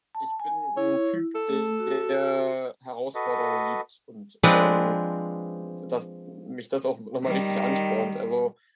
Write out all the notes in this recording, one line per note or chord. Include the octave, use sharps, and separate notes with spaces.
A5
G#5
E4 C#5
A4
A3
F#4
F#4 A4 B4 D#5
F3 G#3 C4 D4 B4
D#3 G3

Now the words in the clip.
ich bin ein Typ, der Herausforderungen liebt und ähm, dass mich das auch nochmal richtig anspornt. Also